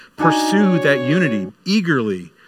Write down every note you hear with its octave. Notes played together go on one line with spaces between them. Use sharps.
D4 D#4 F#4 G#5
C#5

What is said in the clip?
pursue that unity eagerly